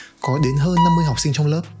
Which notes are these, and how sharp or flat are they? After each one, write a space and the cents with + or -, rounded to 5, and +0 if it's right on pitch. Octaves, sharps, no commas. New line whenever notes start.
B5 +15
B5 -35